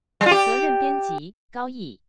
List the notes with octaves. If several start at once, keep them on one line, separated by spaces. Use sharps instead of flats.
G3
F4
G4